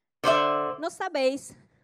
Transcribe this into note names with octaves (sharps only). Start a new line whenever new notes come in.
D3 C5 D5 E5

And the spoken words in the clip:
¿no sabéis